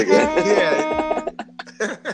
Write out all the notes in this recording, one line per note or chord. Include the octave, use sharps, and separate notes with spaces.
D4
D#4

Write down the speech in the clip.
again. yeah.